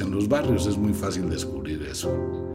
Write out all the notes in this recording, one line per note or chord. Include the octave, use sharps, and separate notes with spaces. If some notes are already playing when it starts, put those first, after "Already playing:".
Already playing: F2 C3 F3 C4 G4
F2 C3 F3 C4 G4
F2 C3 F3 C4 G4
F2 C3 F3 C4 G4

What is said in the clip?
En los barrios es muy fácil descubrir eso.